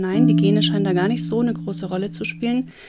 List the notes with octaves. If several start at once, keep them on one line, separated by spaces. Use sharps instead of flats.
E3 D4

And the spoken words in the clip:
nein, die Gene scheinen da gar nicht so eine große Rolle zu spielen,